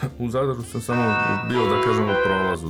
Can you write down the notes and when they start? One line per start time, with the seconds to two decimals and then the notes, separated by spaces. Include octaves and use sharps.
0.90 D#4 F#4 B4 E6
1.53 E4 F#4 A4 B4 F5
2.07 E4 B4 C5 G5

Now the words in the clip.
U Zadaru sam samo bio, da kažem, u prolazu.